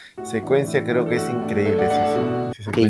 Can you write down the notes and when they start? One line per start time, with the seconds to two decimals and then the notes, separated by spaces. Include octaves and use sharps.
0.18 A2 F#4
0.43 E3 D4
0.67 A2
0.91 E3 D4
1.06 A4
1.17 A2 F#4
1.41 A3 D4
1.65 A2 E4 A4
1.78 D5 F#5
1.90 A3 D4 D5 F#5
2.02 A4 D5
2.15 B2 F#4